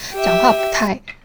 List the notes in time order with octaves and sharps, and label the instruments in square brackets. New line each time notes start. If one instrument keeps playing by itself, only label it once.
[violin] G4 E5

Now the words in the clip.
讲话不太